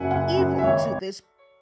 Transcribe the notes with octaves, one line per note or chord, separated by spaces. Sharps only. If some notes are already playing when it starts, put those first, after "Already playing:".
Already playing: F#1 F#2 F#3 E5 F#5 G#5
F#1 F#5
F#2 F#3
E5
G#1 C#5